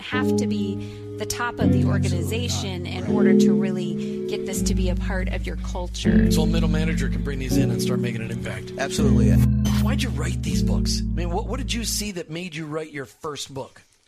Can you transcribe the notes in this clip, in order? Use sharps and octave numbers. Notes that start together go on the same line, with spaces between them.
G#2 G#3 D4 G#4
F#2 C#3 F#3 B3 F4
D3 G#3 B3 F#4 A4
A1 G#2 F#3
G#1 G#2 F3 A3
B2 F#3 A3 C#4 F#4
C#2 B2 G#3 B3
A1 A2 F#3 A3